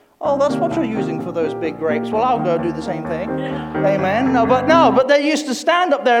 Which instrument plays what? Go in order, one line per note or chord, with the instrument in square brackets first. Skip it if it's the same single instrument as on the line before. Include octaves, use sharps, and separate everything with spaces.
[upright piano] C2
C3 D#3 A#3 G4
C2
C3 D#3 A#3 G4
A#1
A#2 A#3 G4
A#1
A#2 A#3 G4
D#2
D#3 A#3
D#2
D#3 A#3
D#2
D#3 G3 C4
D#2
D#3 G3 C4
G1
F2 C3
G1
F2 C3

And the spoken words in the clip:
Oh, that's what you're using for those big grapes. Well, I'll go do the same thing. Amen. No, but no, but they used to stand up there.